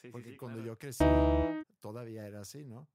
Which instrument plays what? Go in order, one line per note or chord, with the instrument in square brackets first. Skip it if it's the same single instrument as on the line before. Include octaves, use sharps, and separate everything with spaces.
[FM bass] D2 [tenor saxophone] E3 [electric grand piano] D#4